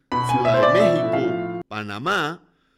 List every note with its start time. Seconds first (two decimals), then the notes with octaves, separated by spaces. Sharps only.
0.12 B2 B5
0.29 G#5
0.34 B2
0.45 E5
0.54 C5
0.57 B2
0.63 D5
0.80 F3 E5
1.03 A2
1.13 F5
1.25 F3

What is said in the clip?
Ciudad de México, Panamá,